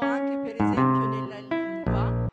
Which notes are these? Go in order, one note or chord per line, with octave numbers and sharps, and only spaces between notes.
C#4
G#2
C3
E4
A#1